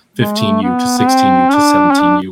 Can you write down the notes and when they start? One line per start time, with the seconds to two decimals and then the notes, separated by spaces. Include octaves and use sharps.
0.17 G#3
0.39 A3
0.62 B3
0.98 B3
1.08 C4
1.49 C#4
1.54 D4
1.91 C#4
2.00 D4